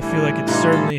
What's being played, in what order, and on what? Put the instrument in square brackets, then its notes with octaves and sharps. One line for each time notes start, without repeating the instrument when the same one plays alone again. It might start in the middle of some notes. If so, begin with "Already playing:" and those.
Already playing: [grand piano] A2 E3 G3 [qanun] D4 E4
[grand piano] A2 E3 G3 [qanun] D#4 F4
[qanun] A4